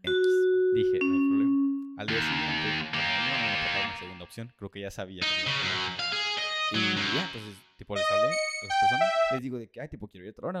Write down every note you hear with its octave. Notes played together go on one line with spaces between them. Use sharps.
F#4
C#4
D#2
A#3 G4
D#4
C#3
F#2
F5
G#4
D#5
F#3
F#2
D#5
C#7
G5
E5